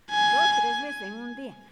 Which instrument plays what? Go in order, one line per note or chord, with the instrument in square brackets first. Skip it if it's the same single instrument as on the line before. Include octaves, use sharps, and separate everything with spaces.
[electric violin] G#5